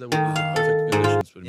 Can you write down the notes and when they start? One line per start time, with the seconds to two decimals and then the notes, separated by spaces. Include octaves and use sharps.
0.12 D#3
0.36 F5
0.56 A4
0.92 G#2
1.04 F4